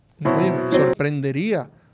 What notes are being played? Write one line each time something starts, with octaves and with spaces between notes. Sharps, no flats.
B2 F#3 C4 E4
F#3 C4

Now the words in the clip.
Oye, me sorprendería